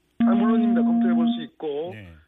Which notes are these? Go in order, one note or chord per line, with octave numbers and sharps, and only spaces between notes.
A#3